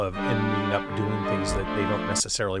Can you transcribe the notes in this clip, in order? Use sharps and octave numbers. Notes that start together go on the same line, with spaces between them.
G3 D4 D#5
D5
D3 G3 D4
D#5
F3 A3 D4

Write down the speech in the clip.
of ending up doing things that they don't necessarily